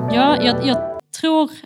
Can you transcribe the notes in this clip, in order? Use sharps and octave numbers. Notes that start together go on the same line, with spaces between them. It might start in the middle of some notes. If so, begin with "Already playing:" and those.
Already playing: B2 F#3 A3
D5
B4
A4
G4
E4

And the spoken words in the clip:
Ja, jag, jag tror...